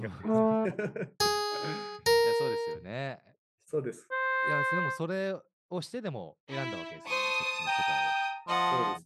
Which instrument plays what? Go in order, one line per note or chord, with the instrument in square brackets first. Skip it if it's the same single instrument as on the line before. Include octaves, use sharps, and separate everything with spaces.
[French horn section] A3
[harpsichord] G#4
A#4
[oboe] C5
[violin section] E4
[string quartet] C5 C#6 [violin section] A5 D#6
[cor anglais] G5 [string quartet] A#5
[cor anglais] F3 [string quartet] D#5 F#5 A5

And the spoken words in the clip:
いや、そうですよね。そうです。いや、でもそれをしてでも選んだわけですもんね、そっちの世界を。そうです。